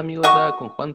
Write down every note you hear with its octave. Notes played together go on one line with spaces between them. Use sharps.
F#4 D#5 C#6